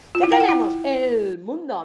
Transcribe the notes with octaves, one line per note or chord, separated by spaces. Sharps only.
F4
E4
G5
F#5
E4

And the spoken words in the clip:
¿Qué tenemos? El mundo.